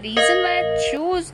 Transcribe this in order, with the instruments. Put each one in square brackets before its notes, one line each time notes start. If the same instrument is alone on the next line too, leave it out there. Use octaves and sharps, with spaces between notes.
[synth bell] A#4 D#5 F5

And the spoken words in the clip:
reason why I chose